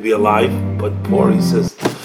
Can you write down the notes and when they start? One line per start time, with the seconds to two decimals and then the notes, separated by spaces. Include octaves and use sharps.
0.14 G2 E3 G3 A#3
1.08 F2 C3 F3 G3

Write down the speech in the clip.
be alive, but poor, he says,